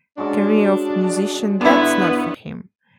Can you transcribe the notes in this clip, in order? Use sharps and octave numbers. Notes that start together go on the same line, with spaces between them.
G#3 C#4 D4 F#4
G2 D3 B3 E4